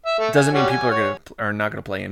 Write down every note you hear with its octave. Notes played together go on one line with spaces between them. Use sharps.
E5
A3
G#5
G3 C#4 F#4
G#5
C#5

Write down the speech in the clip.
doesn't mean people are going to are not going to play him.